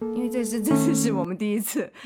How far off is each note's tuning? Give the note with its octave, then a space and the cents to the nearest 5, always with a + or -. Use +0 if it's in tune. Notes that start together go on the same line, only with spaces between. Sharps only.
A#3 -5 A4 -20
D#3 +0 A3 +10 C#4 -20